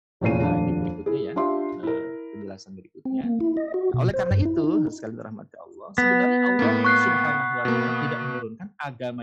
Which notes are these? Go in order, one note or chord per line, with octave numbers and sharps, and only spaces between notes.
F1 E2 A#2 C#4 C7 D#7
D#1 F2 D4 F5
E4 G#4
D4 F4 G4 E5 C6
E4 A#4
C4
A#3
E4
D#5
F#4
B2
C5
G2
E4
D#4
B3 B6
A2 A#3
C#6 F#6 C7
B2 A#3